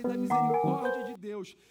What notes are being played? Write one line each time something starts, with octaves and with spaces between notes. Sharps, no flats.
G3 B3 B4
D#3 A#3 F#5 A#5 D6
A#4 G#5
D#3 F#3 C4
B4 C5 G6